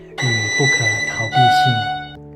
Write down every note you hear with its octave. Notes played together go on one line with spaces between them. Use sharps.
B6
F#5